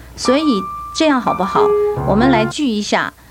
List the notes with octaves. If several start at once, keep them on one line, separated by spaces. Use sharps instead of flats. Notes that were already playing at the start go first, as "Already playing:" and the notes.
D6
D6
G#4
C#2
F4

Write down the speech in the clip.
所以这样好不好？我们来聚一下，